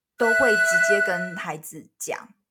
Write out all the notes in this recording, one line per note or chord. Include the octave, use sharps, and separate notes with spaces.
E5 F#6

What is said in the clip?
都会直接跟孩子讲，